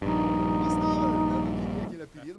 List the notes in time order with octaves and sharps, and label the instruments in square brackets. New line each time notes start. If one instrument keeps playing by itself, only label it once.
[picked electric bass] A#1 G2 [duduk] D#4